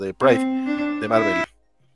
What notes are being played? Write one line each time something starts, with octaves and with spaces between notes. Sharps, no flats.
C4
D4
E4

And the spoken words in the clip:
de Pride, de Marvel.